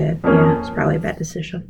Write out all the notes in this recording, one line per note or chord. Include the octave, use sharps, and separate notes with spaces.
F2 F3 A#3 C#4